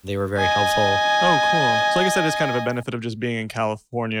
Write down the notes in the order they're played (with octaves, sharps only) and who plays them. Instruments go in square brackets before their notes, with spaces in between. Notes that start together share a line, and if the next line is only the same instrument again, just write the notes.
[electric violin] D#5 G#5